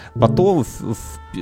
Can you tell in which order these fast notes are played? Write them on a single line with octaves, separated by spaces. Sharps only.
A#2 C#3 A3